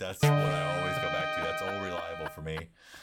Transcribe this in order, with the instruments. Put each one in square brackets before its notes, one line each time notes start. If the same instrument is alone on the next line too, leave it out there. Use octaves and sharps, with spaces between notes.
[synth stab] D3 [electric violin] D#5 G5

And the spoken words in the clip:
that's what I always go back to. That's all reliable for me.